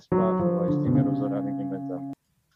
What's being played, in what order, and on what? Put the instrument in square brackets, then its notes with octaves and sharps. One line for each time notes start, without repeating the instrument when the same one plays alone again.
[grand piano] F#3
F3
D3
B2
C#3